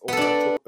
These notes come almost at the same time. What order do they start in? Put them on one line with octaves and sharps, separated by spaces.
B3 A4 D4 D5